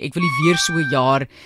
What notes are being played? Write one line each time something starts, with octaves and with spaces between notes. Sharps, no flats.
C#6
C#6
D6
G5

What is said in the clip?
Ek wil nie weer so 'n jaar